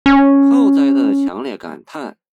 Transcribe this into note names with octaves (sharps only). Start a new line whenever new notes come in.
C#4